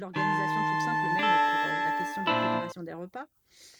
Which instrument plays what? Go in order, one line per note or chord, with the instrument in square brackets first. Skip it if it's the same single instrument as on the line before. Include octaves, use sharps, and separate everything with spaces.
[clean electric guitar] D#3 [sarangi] A5 [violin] C6
[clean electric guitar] D4 A4 [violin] G#6 A#6
[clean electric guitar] A#2 D4 E4 [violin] C5